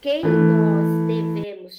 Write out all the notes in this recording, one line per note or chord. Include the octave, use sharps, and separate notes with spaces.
E3 A3